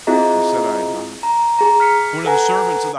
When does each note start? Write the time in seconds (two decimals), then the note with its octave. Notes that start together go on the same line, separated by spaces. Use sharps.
0.07 C4 E4 F4 G#4 D#5 A#5
1.23 A#5
1.59 G#4 A#5
1.80 F6 B6 C#7
2.25 A4 B4 F#5 G#5 A#5